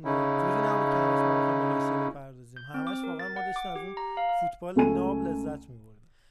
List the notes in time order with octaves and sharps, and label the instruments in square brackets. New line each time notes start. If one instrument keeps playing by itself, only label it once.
[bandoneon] C#3 C#4 D#4 E4
[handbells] G6
C4
D6
A#4
A6
F#5
D6
G4
A#5
F5
F5
[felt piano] C#2 A3 A4 G#5 D#7